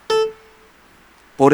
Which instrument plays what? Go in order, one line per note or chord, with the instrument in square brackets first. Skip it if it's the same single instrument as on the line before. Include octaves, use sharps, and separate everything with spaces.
[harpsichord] A4